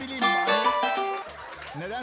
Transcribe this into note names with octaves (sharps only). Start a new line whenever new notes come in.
F4 G5 D6
B4 C#5 D5 A5
D5 B5
E5 G5
G4